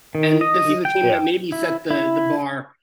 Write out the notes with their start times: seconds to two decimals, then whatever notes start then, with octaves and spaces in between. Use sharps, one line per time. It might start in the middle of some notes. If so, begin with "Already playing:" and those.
0.15 D#3
0.41 D#5
0.85 G5
1.52 E4
1.91 E4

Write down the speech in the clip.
And this is a team yeah. that maybe set the the bar